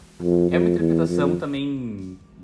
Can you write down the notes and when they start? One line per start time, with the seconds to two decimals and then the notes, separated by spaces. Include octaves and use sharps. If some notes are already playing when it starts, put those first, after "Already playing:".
0.21 F2
0.51 F2
0.79 E2
1.08 F2